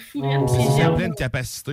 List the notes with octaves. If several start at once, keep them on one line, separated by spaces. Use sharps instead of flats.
C#3
B2
B2
C#3
E3